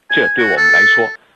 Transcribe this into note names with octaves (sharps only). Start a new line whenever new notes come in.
G#5
F#4
A4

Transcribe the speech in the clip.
这对我们来说